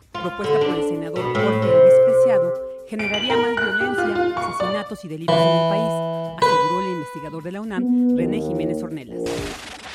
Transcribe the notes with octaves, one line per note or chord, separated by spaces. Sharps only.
F4
D3
D4
B2
A2
C3
D7
F#7
A#4
F#6
G4
F4
F4
C#6
D5
E3
B4
B3
D#2
A#1